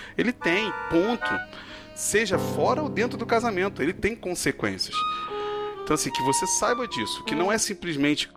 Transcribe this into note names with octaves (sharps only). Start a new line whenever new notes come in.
B4 A5 D6
A#4
D4 D#5
D4 C5 D#5 F#5
G2 C3 B3 C4 A4
D#6
G#4
G4
A#5
D6
B5
A3